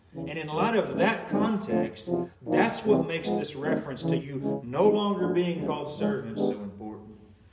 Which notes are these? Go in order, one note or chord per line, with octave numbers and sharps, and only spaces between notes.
E2 C#3 E3
D#2 D#3 G3 A#3
G2 E3 A3 C#4
F#2 D3 G3 C4 D#4
F2 D3 F3 A3
E2 C3 F3
A#2 F3 A#3 D#4 F#4
E2 C3 E3 G3 C4
G#2 F3 G#3 B3
D#3 F#3 A3 C4 D#4
D2 C#3 E3
C#3 E3 G#3 C#4
E3 G3 C4 D#4
G#2 F3 A3 D4 F#4
D#2 D3 F3 G#3 C#4
G#2 F3 G#3
D#3 G#3 B3 D4 G4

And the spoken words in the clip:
And in light of that context, That's what makes this reference to you no longer being called servants so important.